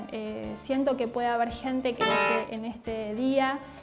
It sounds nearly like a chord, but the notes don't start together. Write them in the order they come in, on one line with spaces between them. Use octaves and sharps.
A4 G3 G#3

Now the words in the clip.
Eh, siento que puede haber gente que en este, en este día,